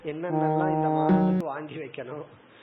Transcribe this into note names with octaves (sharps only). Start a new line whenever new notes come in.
D#3
F#3